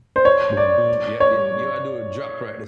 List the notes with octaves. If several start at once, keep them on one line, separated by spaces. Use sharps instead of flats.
C5
C#5
D5
C#5